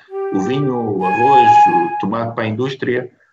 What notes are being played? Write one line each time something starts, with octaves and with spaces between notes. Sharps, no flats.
G4
G#5